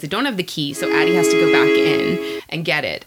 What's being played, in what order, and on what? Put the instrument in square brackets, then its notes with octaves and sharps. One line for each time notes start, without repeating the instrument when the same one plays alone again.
[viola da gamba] C#4 E4 G#4